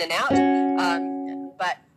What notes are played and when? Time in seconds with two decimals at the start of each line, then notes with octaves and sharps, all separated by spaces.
0.30 C#4 F#4